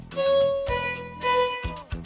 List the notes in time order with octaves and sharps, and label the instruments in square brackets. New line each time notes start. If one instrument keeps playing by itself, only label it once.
[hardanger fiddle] C#5
B4
B4